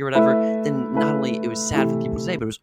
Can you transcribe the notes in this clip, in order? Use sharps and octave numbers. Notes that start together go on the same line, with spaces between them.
A3 E4 B4 E5
A3 E4 B4 E5
C3 E3 A3 E4